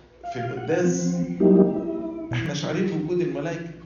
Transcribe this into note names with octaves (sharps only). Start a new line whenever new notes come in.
F5
F#5
F3 C4
F#3 G3 A#3 D#4 E4 G4
E4
B2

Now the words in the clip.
في القداس إحنا شعارين بوجود الملائكة.